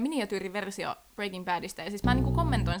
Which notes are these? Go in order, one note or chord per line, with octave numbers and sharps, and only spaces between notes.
B1